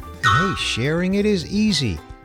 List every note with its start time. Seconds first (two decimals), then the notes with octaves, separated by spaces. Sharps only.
0.24 C#6 D#6 E6 F#6 A#6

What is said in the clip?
And hey, sharing it is easy.